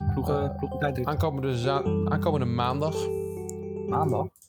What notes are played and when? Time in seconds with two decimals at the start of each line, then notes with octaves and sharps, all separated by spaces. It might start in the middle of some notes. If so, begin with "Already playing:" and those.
Already playing: E2 D3 G3 G5
0.09 F#5
0.34 G5
0.59 G5
0.71 C5
1.64 F#4
1.75 G4
1.85 F#2 E3 G3 A4
2.87 G4
2.95 A4
3.02 G4
3.37 F#4
3.63 G4
3.76 A4
3.88 G2 E3 G3 G4
4.04 F#4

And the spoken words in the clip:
Ploegen, Eh, ploegentijdrit. Aankomende, za- aankomende maandag. Maandag.